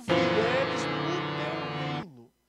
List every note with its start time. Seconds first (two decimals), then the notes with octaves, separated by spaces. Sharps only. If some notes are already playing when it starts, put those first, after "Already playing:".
0.09 F#2 A#2 D3 E3 F3 E4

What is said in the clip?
vieres no teu reino.